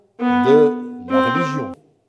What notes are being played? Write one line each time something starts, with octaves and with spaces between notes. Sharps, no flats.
B3
C4